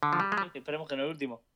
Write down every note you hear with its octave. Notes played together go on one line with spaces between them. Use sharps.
D3
F3
G3
G#3
G3